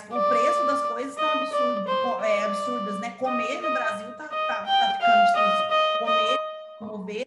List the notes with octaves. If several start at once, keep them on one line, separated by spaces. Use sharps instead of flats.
D5
D#5
D5
C5
D5
D#5
D#5
D#5
G5
F5
D#5
D#5
D#5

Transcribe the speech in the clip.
o preço das coisas estão absurdo, é, absurdas, né? Comer no Brasil tá, tá, tá ficando difícil comer, mover,